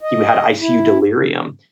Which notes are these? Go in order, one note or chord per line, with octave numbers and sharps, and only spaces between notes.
D#5
E4